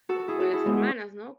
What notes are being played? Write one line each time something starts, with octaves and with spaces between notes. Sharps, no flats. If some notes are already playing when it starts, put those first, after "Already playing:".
F#4 A4
A4
E4 G#4
F#4 A4
E4 G#4
G#3 B3